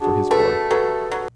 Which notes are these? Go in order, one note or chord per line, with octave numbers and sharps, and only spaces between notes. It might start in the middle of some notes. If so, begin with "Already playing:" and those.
Already playing: D4 F#4 G#4
A3 A4 B4
F#3 A4 B4
F#3